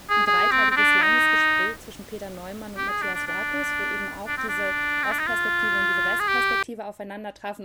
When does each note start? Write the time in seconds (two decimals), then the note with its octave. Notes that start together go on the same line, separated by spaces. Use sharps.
0.10 G#4
0.26 G#4
0.52 C4
0.71 C4
0.76 D4
1.02 D#4
2.77 G4
2.89 G#4
3.02 D4
3.14 D4
3.27 D4
4.27 D4
4.37 C4
4.48 D4
5.03 C4
5.11 D4
5.19 D#4
5.27 F4
6.20 G#4
6.28 G4